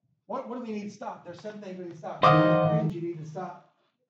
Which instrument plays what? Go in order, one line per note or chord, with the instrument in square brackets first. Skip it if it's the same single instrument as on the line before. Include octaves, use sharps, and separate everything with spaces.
[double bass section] D#3 E3 [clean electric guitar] C5 F5 [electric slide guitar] D#5 [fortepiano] F#5 D6 D#6